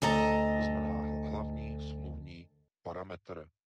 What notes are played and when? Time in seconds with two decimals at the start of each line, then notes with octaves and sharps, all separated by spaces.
0.02 D2 A4 D#5 A#5